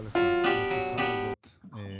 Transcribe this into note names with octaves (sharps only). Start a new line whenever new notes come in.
F#3 F4
B3 D4 G4
F#3
B3 D4 G4